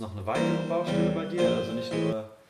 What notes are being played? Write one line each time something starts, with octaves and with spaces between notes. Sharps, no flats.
G2 E3 A#3 C5
E2 C#3 G3
A#1 A#2 F3 C5
E3 G#3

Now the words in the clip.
noch eine weitere Baustelle bei dir? Also nicht nur